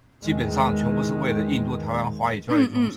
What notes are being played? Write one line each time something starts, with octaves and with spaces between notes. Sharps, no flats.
E2 D#3 G#3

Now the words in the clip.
基本上全部是为了印度台湾华语教育中心。